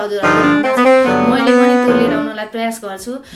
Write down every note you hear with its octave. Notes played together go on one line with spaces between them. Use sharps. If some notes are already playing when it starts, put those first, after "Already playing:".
G2 D3 F3 D#4
D4
C4
B3
C4
G2 D3 F#3 B3
A#3
B3
E2 C#3 F3 B3
D4